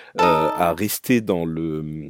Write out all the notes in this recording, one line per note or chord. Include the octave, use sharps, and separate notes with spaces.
D#4 A4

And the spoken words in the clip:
à rester dans le